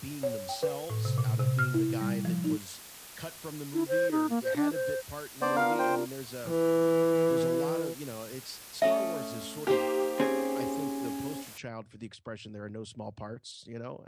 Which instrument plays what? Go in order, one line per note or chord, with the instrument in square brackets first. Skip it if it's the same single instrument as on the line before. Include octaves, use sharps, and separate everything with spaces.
[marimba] C#5
G5
B4
A2
C3
A#2
C3
F6
E4
G3
F3
D#4
[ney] E4
C5
D#4
A#3
C5
D4
C5
[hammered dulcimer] B3 D4 [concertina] C5 D5
[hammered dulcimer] F4 A#4 [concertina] F5
[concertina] C5 G5
[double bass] E3
[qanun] A3 C#4 D#5 [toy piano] E5
[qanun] A#3 D#4 C5 [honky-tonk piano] G4
[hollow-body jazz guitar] C4 C#4 G#4